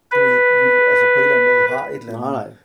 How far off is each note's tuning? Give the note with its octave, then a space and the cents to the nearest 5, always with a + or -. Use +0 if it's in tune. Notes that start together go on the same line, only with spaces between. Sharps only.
B4 +0